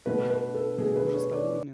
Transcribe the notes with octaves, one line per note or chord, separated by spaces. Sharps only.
B2 A3 B4
B4
A4
B2 A3 G#4
B4
C#5
D5